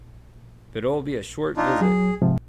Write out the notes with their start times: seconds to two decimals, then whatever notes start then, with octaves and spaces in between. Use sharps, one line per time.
1.57 D4 D#4 F4
1.81 F#3 G#4
2.22 G#2 C3 F3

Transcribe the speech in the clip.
But it'll be a short visit.